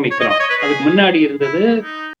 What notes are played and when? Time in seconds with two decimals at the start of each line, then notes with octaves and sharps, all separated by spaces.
0.11 C#5
0.20 D#5
0.30 D#5
0.40 C#5
0.50 B4
0.61 G#4
1.42 E4
1.83 D#4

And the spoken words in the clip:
ஒமிக்ரான் அதுக்கு முன்னாடி இருந்தது